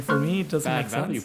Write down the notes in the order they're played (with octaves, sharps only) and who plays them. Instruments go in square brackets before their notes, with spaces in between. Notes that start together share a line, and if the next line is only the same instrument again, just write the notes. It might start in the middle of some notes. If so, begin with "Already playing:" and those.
[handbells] A3 C5 C6 C#6 F6 F#6